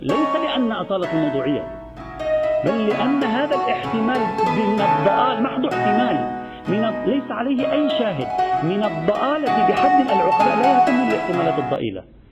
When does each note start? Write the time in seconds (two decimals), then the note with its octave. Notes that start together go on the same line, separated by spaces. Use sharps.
0.09 F#3 A3 C#4 D#4 C#5
1.02 F#3 A3 D#4 E4 E5
1.97 C#3 F#3 E4
2.19 D#4 D#5
2.43 E4 E5
2.66 C#4 C#5
2.90 C#3 F#3 B3 C#4 E4 B4
3.21 A3 A4
3.53 F#4
3.83 C#3 E3 A3 C#4
4.15 A3 A4
4.38 A4
4.46 B3 B4
4.77 C#3 E3 A3 C#4 A4
5.71 B2 G#3 D#4 F#4
6.65 B2 G#3 D#4
7.59 C#3 F#3 C#4 E4 D#5
7.89 E4 E5
8.21 F#5
8.30 G#5
8.38 F#4 F#5
8.52 C#3 F#3 E4
8.83 E4 E5
9.15 D#4 D#5
9.46 E3 G#3 C#4 F#4 F#5
9.77 F#4 F#5
10.08 A4 A5
10.32 A5
10.39 E3 G#3 C#4 G#4 G#5
10.63 F#4 F#5
10.87 E4 E5
11.10 E4 E5
11.33 C#3 F#3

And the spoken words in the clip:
ليس لأن أصالة الموضوعية بل لأن هذا الاحتمال من الضآل. محض احتمال. من ليس عليه أي شاهد. من الضآلة بحد العقلاء لا يهتمون الاحتمالات الضئيلة.